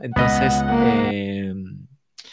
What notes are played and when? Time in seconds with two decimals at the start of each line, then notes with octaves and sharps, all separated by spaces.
0.16 C#2 B3 D#5 F#5
0.70 A#3